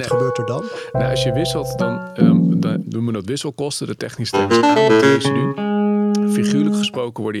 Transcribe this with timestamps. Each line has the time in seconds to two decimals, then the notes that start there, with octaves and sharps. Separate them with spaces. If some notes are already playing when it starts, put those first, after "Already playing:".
0.10 A#4 B4 G#5 C#6 F#6
0.94 A1 C3 B4 C5 E5 G5
1.79 F#3 C#5 A5 F6
2.19 D#3 F3 G3 A#3 C#4
4.33 G2
4.50 A#2
4.63 D4
4.76 A3
4.89 A2
5.02 C#3
5.25 C#3
5.58 G#3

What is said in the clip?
Nee. gebeurt er dan? Nou, als je wisselt, dan, dan, dan doen we dat wisselkosten. De technische term is aandachtresidu. Figuurlijk gesproken worden